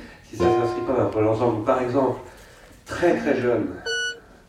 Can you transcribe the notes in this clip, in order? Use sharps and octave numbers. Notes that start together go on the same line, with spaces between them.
F4 A#4 B4 D#5 F#5
A#3
A#4 F#6